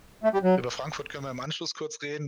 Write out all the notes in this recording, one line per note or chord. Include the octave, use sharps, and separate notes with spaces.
A3
G3
F#3